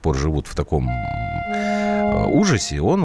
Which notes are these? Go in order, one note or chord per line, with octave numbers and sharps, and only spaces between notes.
F5
G#3